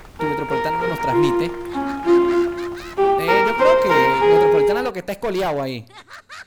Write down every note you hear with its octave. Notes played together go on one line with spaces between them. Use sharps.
A#4
A#4
A#4
F4
C#4
F4
G4
A#4
C5
A#4
G#4